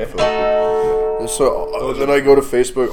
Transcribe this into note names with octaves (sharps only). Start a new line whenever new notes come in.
A3 D#4 F#4 A4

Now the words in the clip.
I felt it. Yeah, So uh, then I go to Facebook.